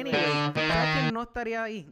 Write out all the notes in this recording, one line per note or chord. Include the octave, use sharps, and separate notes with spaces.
D3
D#3
E3
D#3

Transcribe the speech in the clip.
Anyway, ¿sabes quién no estaría ahí?